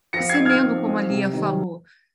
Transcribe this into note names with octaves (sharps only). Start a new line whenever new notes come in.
F3 A#6 C#7
G#6 C7
C4 D#4
F6 G#6
F3
C4 D#4
C3
D#3 G3 C4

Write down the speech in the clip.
ascendendo como a Lia falou.